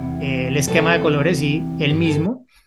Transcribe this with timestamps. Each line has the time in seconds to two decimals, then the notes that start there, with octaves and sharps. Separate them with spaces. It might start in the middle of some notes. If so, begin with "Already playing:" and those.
Already playing: E2 C3 E3
0.68 E2 C3 E3 A4
1.90 G2 E3 G4
2.06 A4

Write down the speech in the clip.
el esquema de colores y el mismo.